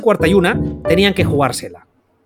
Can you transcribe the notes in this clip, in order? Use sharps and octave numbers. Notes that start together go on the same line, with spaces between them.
E1 D2 D3 G3 B4
E1 D2 D3 A3
D2 D3 G3 D5
A1 A2 E3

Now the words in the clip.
cuarta y una tenían que jugársela.